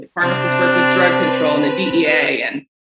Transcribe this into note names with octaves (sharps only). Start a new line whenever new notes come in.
C3 C4 D4 A5
B4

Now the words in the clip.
Like pharmacists work with drug control and the DEA and